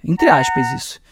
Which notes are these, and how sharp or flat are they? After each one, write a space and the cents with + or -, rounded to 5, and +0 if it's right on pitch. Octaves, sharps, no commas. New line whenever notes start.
F#5 +0 A#5 -25